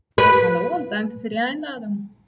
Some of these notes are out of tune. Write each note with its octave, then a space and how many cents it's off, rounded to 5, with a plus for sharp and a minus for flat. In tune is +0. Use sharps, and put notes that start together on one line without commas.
B4 -10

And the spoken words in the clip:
Hallo und danke für die Einladung.